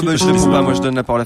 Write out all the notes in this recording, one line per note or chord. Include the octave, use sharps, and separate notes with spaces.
F#3
C#4